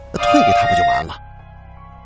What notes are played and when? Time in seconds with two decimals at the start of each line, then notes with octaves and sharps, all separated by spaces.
0.19 D5 F5 G5 D#6
0.63 F5 A#6